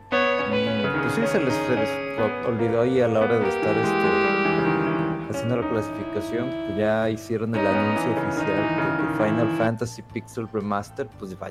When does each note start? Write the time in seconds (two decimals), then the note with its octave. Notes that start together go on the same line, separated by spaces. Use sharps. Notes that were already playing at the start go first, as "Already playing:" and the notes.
0.12 B3 C#5
0.39 C#4
0.53 B4
0.67 C#4
0.84 C#3
0.94 D#3 G#4
1.22 C#4
1.50 D#4
1.77 C#4
2.18 B3
2.59 A#3
3.01 A#3
3.21 B3
3.42 A#3 G4
3.62 E3
3.84 G#3
4.04 G#3
4.24 G3
4.45 E3
4.58 C#3
4.65 D#3
4.87 E3
5.34 C#4
5.62 D#4
5.89 E4
7.54 C#4 D#4
7.70 B3
7.75 C#4
7.96 E3
8.17 C#3
8.37 D#3 D#4
8.58 E3
8.78 C#3
8.99 D#3
9.19 E3 E4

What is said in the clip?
mm, pues sí, se les, se les olvidó ahí a la hora de estar este haciendo la clasificación. Pues ya hicieron el anuncio oficial de que Final Fantasy Pixel Remaster pues va a